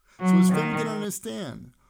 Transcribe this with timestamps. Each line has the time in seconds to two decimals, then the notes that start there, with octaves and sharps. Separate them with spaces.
0.20 F#3
0.52 D#3